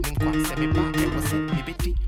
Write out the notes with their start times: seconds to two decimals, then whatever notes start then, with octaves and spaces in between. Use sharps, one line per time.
0.20 D#3
0.33 D#3
0.45 F3
0.57 D#3
0.75 D#3
0.94 D#3
1.06 D3
1.12 D#3
1.22 D3
1.30 D#3
1.48 C3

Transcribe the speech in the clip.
didn't quite send me back. It was it, Libity,